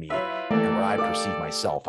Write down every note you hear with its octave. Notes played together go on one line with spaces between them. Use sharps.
F#3 E4 F4 B4 E5
E3 A3 A#3 G4 A4 D5
A#4 F5 D6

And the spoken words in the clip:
me and where i perceive myself.